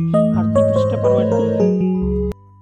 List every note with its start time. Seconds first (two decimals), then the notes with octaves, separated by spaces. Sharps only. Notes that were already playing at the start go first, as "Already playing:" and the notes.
Already playing: E3
0.14 A3 D#5
0.34 G#2
0.56 G#2 C#5
0.76 G#2 C5
0.98 G#2
1.04 B4
1.18 A3
1.32 A#4
1.39 A3
1.60 F#3 G#4
1.81 F#3
2.02 C#2